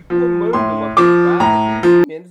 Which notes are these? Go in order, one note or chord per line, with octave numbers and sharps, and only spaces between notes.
F3
A2 C6
F3 D6
A2 A#5
F3